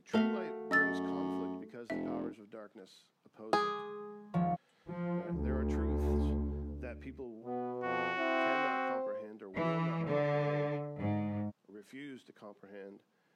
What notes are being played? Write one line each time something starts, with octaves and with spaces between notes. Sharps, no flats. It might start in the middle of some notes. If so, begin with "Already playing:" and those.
A3 F#4 A#4 E5 F5
F#2 D#5 E6 A6
F1 E5
G#3 G#4 D6
D#1 F3 C#5
F3
D2
B2 B3
F2 F#4
C4 E4
C5
E3
D3
G#2